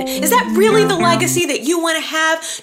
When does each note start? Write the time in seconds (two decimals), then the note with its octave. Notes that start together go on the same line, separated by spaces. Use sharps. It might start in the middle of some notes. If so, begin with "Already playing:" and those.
Already playing: C4
0.15 G3
0.43 A3
0.71 E3 C4
1.00 C3 A3